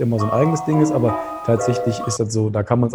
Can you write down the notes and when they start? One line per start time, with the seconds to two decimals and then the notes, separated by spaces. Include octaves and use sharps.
0.18 E5 A5 C#6 D6
0.43 F#5 A#5
0.72 D#4 F#4 D5 F5 B5
1.08 C#5 E5 G#5 A5 B5 D#6
1.57 G4 G#4 B4 C#5 D#5 F5
2.01 C#6 D6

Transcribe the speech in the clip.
immer so ein eigenes Ding ist, aber tatsächlich ist das so, da kann man es